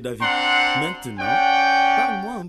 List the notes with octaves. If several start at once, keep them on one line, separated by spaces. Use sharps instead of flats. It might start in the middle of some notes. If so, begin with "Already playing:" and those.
C4 D4 F#5 A#5 C6
C#4 D5 F#5 G5